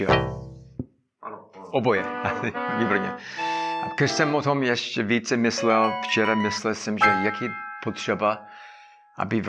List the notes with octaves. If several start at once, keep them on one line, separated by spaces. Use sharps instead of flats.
C2 A2 E3 G4 D#5
B3 D4
B3 C#4
E3 A5
A#3 E4 G4
C#5
F#5
B5
A#6
B5
B6
G#5 E6 G6 C7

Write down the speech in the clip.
jo. Ano. Oboje, výborně. A když jsem o tom ještě více myslel, včera myslel jsem, že jak je potřeba, aby v